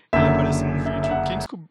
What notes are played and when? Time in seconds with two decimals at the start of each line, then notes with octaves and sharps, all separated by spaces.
0.13 F#1 F#2 D3 E5
0.86 E5
1.03 E5
1.11 F#5